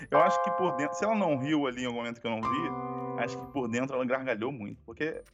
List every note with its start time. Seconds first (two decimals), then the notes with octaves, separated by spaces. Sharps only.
0.14 C5 F5 G#5 C6 D6 G6
2.43 C3 B3 C6 D6